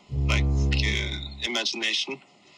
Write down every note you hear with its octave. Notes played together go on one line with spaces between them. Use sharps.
C#2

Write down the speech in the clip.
like uh, imagination.